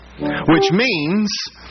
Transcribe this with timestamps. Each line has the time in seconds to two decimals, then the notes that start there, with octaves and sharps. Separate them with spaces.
0.19 D2 D3 F#3 D4
0.55 G4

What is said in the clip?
Which means